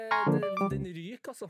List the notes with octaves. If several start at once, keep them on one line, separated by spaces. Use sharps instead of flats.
G#5 A#5 C6 C#6 F6
D3 F3 A#3
D5
G3 D6
C#2